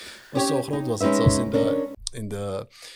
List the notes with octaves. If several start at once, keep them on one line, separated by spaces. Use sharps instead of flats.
C#4 G4 C#5
D#4
G#3 C#4 D#4 B4 E5
C#4 D4 A#4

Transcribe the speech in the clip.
Maar zo groot was het. Zelfs in de, in de,